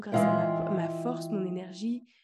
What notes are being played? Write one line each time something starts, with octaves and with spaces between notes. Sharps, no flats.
E3 G#3 F4 E5 G5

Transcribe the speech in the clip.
grâce à ma, force, mon énergie,